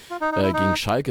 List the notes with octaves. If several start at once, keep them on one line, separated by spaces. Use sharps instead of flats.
F4
D#4
D#4
E4
D#4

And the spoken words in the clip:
Äh, gegen Schalke,